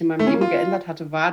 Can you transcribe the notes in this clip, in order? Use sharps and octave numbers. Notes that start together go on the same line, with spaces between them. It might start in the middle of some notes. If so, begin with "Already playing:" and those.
A3
C#4
A#3
F4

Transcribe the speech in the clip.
in meinem Leben geändert hatte, war,